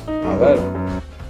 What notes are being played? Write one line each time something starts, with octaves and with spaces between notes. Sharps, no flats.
D#4
F#2
B3
F#2
F#2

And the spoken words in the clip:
A ver.